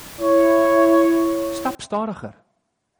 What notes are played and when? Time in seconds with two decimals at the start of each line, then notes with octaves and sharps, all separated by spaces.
0.20 E4 C#5